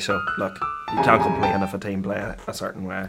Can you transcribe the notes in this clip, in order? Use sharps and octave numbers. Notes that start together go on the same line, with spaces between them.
D#6 F6
E6 F#6
D6 E6
A5
F2 C#3 E3 G3 G#5 A#5
G#5 A#5
G5 A5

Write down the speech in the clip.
So look, you can't complain if a team play a certain way.